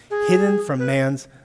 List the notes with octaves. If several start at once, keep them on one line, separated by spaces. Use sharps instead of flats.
G#4
B4